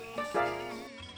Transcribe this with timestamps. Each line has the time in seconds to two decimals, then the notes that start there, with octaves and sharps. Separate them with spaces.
0.18 D5
0.34 F4 G#4 A#4 D5 E5 F5